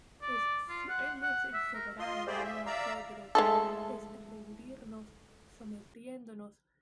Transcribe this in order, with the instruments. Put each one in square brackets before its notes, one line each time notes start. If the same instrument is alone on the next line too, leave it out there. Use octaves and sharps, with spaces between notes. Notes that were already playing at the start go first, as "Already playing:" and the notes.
[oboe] D5
F4
F#5
F#5
E5
A#4
[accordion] F4 D#5 C6
G3 A3 G4 G#4 C5 D5
E5
D5 E5 F5 A#5 E6
[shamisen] G#3 A3 A4